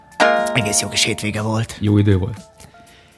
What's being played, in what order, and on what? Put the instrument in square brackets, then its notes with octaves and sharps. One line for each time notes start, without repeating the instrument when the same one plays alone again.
[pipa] G#3 A#3 F4 A#4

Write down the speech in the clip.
Egész jó kis hétvége volt. Jó idő volt.